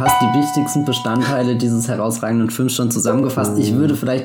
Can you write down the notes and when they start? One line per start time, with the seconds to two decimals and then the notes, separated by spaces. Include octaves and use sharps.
0.06 F#5 B5
3.08 C5
3.37 G#2